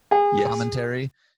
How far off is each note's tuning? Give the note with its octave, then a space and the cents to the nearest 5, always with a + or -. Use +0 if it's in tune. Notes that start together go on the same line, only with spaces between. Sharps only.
G#4 -30